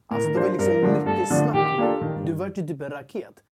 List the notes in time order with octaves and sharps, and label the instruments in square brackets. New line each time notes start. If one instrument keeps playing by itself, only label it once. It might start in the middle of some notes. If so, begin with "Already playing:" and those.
[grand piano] A2 [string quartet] A#4
[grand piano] G3 D4 F4 C5
[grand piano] G2 [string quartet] A#4
[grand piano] D3 F3 A3 D4
[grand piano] G2 [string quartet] A4
[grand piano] D3 F3 A3 D4
[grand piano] D#3 [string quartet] G4
[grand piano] A#3 D4 F4 A4
D#3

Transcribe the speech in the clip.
Alltså det var liksom mycket snack om dig. Du var ju typ en raket.